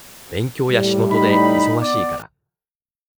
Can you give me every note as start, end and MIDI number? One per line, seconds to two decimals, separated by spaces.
0.69 1.76 45
0.69 1.76 55
1.11 1.86 63
1.11 1.73 83
1.81 2.18 59
1.81 2.18 74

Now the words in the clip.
勉強や仕事で忙しいから。